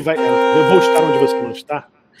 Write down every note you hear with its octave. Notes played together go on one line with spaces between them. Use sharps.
C4 A#4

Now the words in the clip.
vai, eu vou estar onde você não está.